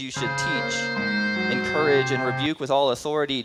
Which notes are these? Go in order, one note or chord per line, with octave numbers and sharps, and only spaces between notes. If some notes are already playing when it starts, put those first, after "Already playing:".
C#3 C5
A#3
G#2 C5
F#3
C3
C3